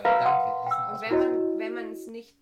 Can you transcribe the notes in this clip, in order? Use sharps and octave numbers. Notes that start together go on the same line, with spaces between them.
A#4 B4 E5 F5 A#5 B5
F#5 C6 D#6
G5 E6
E4 F#4 C#5 D#5